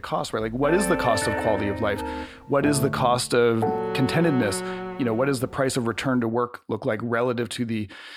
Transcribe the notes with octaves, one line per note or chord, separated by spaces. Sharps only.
G#1
C4 A4 D5
E2 C4 D#4 F#6
D2 A#4 A5
D2 A2 A3
A#2 F#3 A4 F#5